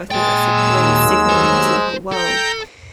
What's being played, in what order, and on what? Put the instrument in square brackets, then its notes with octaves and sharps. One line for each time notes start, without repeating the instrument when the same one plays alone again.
[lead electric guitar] A#2 G5 [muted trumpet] G#3 [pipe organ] A6
[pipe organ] D#2 F#3 E6
[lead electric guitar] C5 G#5
[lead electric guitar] A4 [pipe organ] G5 A#5 G6